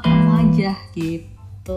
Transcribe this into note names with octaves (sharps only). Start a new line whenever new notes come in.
E3 A#3 B4 E5 B5 C6